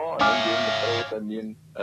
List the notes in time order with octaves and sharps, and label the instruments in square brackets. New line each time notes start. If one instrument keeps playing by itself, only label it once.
[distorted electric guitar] C#5 E5 [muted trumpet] F5 [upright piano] G#5 D6 F6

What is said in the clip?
អានឹងយើងមិនត្រូវតែមាន